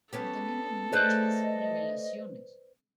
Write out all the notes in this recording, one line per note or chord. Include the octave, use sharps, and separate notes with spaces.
B3 C#4 G4 A4
A3 G#4 B4 C5 D5 D#5